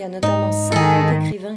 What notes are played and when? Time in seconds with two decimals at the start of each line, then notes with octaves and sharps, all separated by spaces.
0.23 G#2 D#4
0.72 D#3 G#4 A4